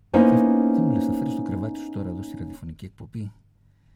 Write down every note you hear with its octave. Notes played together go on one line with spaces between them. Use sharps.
A#3 B3 C#4 D#4 E4 C5